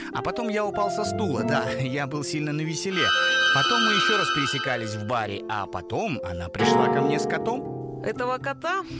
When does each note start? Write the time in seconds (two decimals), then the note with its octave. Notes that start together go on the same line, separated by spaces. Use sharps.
0.13 G4
0.33 D#5
0.74 E5 F5
1.06 G2 A4
1.37 B2 A#3 F4 A4 E5
2.92 D#6 E6 F#6 G6
6.59 D3 F#3 G#3 A#3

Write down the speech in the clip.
А потом я упал со стула, да, я был сильно навеселе. Потом мы еще раз пересекались в баре, а потом она пришла ко мне с котом. Этого кота,